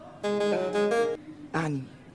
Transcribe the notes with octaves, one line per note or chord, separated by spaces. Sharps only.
G#3
G#3
F3
F#3
G#3
A#3